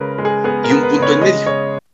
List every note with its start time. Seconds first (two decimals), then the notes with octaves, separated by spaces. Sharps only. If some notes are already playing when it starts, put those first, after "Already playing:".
Already playing: C#3 G#3 A#4 B4
0.18 G#3
0.25 G#4
0.44 B3 G#4
0.64 A#4
0.70 B3
0.83 B4
0.96 C#3
1.02 C#5
1.21 G#3 D#5
1.46 C#3 C#5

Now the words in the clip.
y un punto en medio.